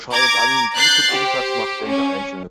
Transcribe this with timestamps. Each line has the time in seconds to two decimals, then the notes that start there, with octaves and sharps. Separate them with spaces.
0.11 A#5 D6 G#6
0.76 F#6 G6 A6 C7
1.12 G4 C5
1.86 C#4